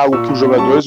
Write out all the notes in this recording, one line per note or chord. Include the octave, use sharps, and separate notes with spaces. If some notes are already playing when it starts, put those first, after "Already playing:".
A#2 C#6 E6
A#2
C#4
G3 A5 C#6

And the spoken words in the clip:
algo que os jogadores